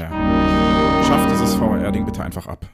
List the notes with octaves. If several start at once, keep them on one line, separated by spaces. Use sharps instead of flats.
F#1 D#2 G3 D#4